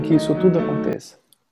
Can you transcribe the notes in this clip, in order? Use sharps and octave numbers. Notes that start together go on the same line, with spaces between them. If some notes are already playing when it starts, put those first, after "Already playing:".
Already playing: D#3 F#3 A3
D#4
F#3
A3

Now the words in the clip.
que isso tudo aconteça.